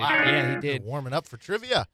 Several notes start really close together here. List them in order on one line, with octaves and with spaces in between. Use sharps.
D#4 C#5 D4 G#4 F4